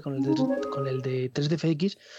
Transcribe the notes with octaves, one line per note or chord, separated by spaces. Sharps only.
C#4
D#4
C4
C#5
G#4